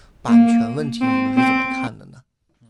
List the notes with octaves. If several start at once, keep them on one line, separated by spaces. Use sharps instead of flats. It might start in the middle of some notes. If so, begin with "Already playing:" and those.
A#3
C4
C4